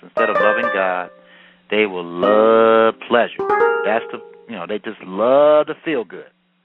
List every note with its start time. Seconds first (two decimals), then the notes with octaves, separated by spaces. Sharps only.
0.17 D#5
0.35 D5
0.40 C5
0.63 D5
2.23 C4 D#4 G4 D#5
3.39 G4
3.50 G#4
3.60 A#4